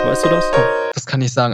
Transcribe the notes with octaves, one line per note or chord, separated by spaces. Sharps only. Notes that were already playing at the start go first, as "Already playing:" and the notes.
Already playing: D#4 F#4 C5 D#5
C5 D#5
A#4 C#5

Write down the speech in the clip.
Weißt du das? Oh, das kann ich sagen.